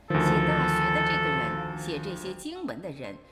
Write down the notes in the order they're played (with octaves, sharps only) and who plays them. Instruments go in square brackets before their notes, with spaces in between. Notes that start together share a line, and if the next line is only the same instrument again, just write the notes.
[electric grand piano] D2 F3 [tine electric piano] D#3 [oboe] A4